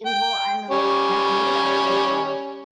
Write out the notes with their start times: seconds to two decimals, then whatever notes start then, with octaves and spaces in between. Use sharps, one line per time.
0.06 G5
0.70 G3 C#4